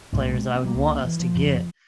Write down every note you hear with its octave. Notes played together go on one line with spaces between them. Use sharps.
C2 A#2 G#3 C4
G#3 C4
A#3
C4
G3 A#3
C#2 C#3
E3
F3
F2 C#3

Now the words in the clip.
players that I would want us to get